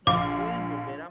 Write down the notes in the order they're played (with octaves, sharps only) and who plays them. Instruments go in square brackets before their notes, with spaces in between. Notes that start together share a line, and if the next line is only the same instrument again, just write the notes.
[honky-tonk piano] A#1 D3 F5 [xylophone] D6